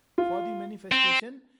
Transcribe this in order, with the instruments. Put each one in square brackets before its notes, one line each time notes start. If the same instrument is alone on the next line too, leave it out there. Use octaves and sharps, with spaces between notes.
[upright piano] F4
[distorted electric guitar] C4